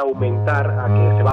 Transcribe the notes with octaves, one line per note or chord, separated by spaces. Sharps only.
G#2
G#2